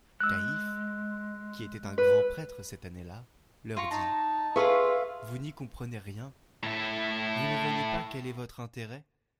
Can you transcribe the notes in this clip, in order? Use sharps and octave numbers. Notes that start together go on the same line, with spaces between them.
G#3 E6 F#6
B4
F4 A#5 C#6
D#4 A5 A#5
F4 G#4 B4 E5 F5 C6 C#6
A2 E4